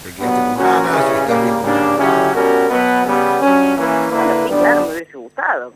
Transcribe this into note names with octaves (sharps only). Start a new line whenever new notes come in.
G2 F#3 B3
A#2 F#3 C#4 F#4 A#4
C#3 G3 C#4 E4 B4
C#3 G3 A#3
C#3 G3 A#3 D4
C#3 F#3 C#4 E4 G4
B2 G3 C#4 F#4 A#4
B2 F#3 B3
C#3 G3 B3
G2 F#3 C#4
E3 A#3 C#4 E4 B4
D3 A#3 E4 B4
F#2 D3 G3 B3 D4